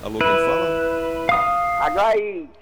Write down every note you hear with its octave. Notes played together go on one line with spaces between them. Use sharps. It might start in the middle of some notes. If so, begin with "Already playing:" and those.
E4 B4
F5 D#6